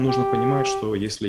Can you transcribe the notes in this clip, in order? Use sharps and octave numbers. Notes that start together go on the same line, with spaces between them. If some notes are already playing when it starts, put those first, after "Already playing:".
G4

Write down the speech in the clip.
нужно понимать, что если